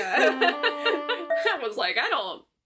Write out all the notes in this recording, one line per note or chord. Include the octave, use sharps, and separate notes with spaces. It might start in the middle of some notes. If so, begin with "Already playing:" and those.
C4 G5
D4
E5